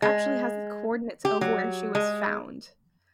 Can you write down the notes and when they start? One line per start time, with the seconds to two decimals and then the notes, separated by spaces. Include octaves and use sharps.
0.02 G#3
1.25 G4
1.41 F#3
1.95 G#3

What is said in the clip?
actually has the coordinates of where she was found.